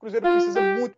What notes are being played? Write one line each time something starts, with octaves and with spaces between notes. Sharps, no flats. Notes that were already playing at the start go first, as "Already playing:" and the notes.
F4
G4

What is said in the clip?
Cruzeiro precisa muito